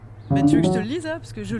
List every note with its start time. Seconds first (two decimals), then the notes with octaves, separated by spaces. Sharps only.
0.30 C#3
0.42 D3
0.53 E3
0.64 F#3